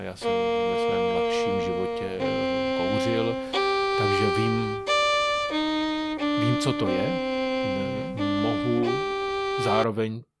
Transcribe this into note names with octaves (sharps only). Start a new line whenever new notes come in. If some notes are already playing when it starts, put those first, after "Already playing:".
A#3
C4
G4
D5
D#4
D4
C4
D4
G4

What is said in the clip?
já jsem ve svém mladším životě kouřil, takže vím, vím, co to je, mm-hmm. mohu zároveň